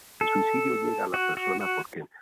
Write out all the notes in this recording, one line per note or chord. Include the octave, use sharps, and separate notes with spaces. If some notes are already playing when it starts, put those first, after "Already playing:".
A4
F#4
F#4
F#4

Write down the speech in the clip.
El suicidio llega a la persona porque